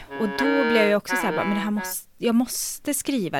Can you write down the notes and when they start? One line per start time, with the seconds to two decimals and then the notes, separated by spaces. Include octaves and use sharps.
0.10 C#3
0.37 C#3
0.43 D#3
1.10 F#3
1.20 E3
1.29 D#3
1.38 E3
1.77 F#3